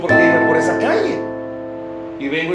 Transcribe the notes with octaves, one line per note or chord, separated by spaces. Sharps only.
A2 C4 F#4 A4 D#5 A6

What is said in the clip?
por qué irme por esa calle. Y vengo